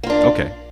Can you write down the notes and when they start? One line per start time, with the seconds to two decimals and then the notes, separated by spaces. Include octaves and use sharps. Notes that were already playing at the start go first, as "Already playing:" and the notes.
0.03 A#3
0.07 F4
0.10 D4